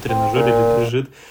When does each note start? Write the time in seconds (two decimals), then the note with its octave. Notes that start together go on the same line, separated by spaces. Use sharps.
0.09 C4
0.36 A#2